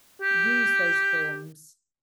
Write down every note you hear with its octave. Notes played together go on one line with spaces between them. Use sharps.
G4